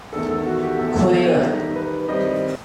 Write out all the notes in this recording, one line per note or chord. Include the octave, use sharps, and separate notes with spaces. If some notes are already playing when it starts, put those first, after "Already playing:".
E2 D#3 A3 A4
A4
F#4
G4
E2 B2 A3 E4 A4
D#3 G3 D#4 G4
B4
D#3 G3 C4 E4 D#5